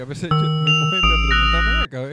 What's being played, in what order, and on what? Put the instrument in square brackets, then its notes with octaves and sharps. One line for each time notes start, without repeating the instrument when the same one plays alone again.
[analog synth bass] D#3 [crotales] E6
[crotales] F7
[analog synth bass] A1 [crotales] D#6 D7
[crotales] E6 F#6 A#6